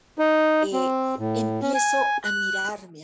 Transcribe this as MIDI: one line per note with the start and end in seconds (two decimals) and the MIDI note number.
0.18 0.63 63
0.73 1.15 60
1.19 1.60 45
1.62 1.72 61
1.74 2.17 80
2.25 2.68 90